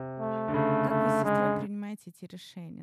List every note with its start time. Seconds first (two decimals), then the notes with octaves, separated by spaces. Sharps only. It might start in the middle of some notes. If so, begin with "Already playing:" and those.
Already playing: C3
0.19 A3
0.48 D3
0.54 C#3 A3
0.90 A3
1.25 G#3